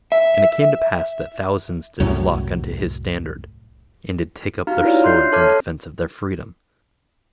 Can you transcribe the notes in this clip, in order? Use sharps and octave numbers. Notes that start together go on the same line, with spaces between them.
E5
C2 F#2 A2 F#3
D#4 F#4 G4 F5 A#5 F6
D4 E4 F4 B4 C#5 D5
D#5 E5 C6 F#6 G6 C7
A4 C#5 A5 D6 F6 G#6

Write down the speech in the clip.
And it came to pass that thousands did flock unto his standard, and did take up their swords in defense of their freedom